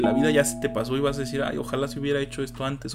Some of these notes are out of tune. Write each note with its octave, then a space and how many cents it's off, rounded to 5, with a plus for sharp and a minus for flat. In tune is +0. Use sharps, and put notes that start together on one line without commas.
A#3 +45 E5 +0